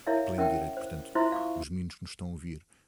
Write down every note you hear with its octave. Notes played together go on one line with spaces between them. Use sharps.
E4 A#4 C#5 E5 F5
C#4 A#4 E5 F#5 G5
C5
E4 F4 C5 E5 C6
F5 C#6 D6